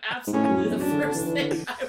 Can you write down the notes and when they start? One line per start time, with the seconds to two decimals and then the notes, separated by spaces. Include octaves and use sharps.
0.27 G#2
0.33 A2 C#4
0.49 F#2
0.65 E2
0.80 F#2 D4
0.91 D3
1.03 D3
1.15 E3
1.26 E3
1.41 D3